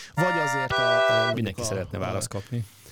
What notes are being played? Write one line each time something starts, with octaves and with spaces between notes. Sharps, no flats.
D5 F5 A#5
G4 B4 E5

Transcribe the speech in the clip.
vagy azért a... Mindenki a, szeretne választ kapni.